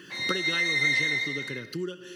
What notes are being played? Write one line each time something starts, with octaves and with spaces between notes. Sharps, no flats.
A#6 C7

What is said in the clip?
pregai o evangelho a toda criatura,